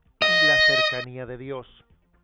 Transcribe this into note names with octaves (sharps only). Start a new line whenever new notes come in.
D#5